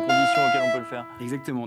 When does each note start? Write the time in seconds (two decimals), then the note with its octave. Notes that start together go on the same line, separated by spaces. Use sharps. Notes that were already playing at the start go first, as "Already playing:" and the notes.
Already playing: E4
0.10 F5
0.35 F5
0.60 E5